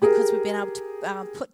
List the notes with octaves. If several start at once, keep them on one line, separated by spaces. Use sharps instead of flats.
G4 G#4 A#4